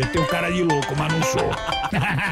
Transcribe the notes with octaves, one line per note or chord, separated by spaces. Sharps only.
D4
C5
D5
A5
G3
D#3
B4
C4
C#3
A3
G5